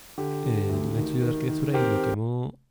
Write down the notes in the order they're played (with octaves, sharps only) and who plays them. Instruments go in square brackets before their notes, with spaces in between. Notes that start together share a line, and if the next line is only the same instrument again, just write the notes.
[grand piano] D3 G4
D3
D2
D#3
D#3
D#3
C4 G4 A#4